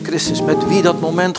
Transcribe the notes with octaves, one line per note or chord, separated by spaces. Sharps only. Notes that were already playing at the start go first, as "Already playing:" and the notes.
Already playing: D#3 G#3
A#2 F3 A#3 D#4
G4
G#4
D3 G3 A#3 G#4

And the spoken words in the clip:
Christus, met wie dat moment